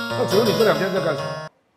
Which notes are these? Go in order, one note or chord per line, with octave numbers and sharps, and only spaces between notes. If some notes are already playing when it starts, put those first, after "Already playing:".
Already playing: A#3 A#4 C#5
A#2
C#3 B4 D#5
B4 D#5
G#3
C#5 E5
G#3
C#3
D#3